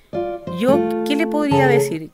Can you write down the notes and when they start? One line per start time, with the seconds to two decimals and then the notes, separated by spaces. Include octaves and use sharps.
0.13 F4 D5
0.47 C5
0.68 A3 F4
1.51 C#3 C#4 G#4 A4 A5 A#5